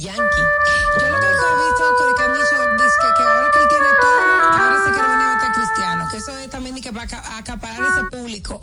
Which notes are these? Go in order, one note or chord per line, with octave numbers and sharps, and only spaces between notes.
D5
D5
D5
C#5
B4
B4
D5
D5
D5
D5
E5
D5
D5
C#5
B4
F#4
E4
G4
A4
F#4